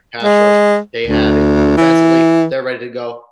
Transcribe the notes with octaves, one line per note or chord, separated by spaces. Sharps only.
G#3
D2
E3